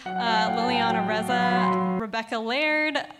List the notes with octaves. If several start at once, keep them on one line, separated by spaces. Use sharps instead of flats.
F#3 F#5
F#5
F#3 F5
F#5
A2 G5
A5
A2
G5
F#3
F#3
F#3 F5
B5
F#3
C6
F#3